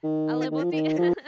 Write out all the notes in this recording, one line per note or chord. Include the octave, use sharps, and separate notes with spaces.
D#3
D#3
F3
D#3
F3